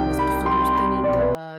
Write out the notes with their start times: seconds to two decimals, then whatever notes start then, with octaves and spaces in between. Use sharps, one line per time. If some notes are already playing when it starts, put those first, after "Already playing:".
Already playing: C2 C3 D#3 G5
0.19 B5
0.46 C6
0.75 B5
1.03 B1 B2 D5
1.19 B4